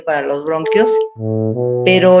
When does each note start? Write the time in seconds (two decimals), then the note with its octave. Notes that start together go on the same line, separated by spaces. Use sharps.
0.64 A4
1.18 A2
1.54 B2